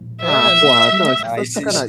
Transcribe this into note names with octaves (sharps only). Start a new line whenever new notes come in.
E5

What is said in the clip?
Ah, não- porra, não, isso Ah, é isso, sacanagem.